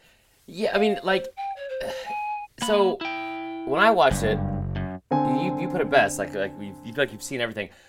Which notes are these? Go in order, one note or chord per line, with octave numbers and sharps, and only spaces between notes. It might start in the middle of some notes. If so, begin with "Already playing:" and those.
F5
C5
G5
C#5
C5
G#5
A#3 B5
E4 G5
F#1 G2
F#2
D3 C4 G#5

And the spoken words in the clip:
Yeah, I mean, like, so when I watched it, you you put it best. Like like you, you feel like you've seen everything.